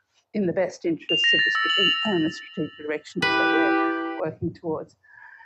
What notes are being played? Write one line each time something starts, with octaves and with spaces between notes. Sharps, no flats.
F7
A#6
A6
E6
F#7
F7
E4 G4 B4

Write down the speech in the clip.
in the best interests of the strategic plan, the strategic directions that we're working towards.